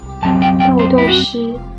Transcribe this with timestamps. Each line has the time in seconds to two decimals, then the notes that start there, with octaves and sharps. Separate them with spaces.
0.23 F#2 F#3 C4 A5
0.42 G5
0.60 G5
0.79 C5
0.98 E4
1.08 F#4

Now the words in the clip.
当我洞悉